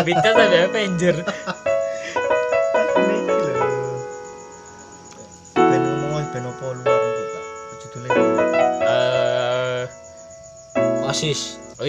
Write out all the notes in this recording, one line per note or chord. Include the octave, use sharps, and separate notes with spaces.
F#5
E5
E3 A3 C#4 E4 B4 D#5
C#5 E5
B4
C#5
B4 D#5
C#5 E5
B4 D#5
C#5
F#3 C#4 E4 B4 D#5
A4 C#5
A4
G#4 B4
E3 B3 E4 F#4 A4
A4 C#5
B4
F#3 B3 E4 A4 C#5
B4 D#5
E5
D#5 F#5
C#5 E5
C#5 E5
B2 A3 E4 C#5 E5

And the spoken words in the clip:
Beatles sampai Avenger lagu nih lho. Band ngomong band apa luar engko tak judulnya ro? Eh Oasis. Oh